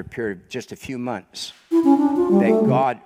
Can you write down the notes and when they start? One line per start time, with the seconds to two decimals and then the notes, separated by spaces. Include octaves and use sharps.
1.72 E4
1.84 C#4
1.98 D4
2.16 F4
2.31 G3
2.46 A3
2.66 C#3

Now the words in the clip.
a period of just a few months, that God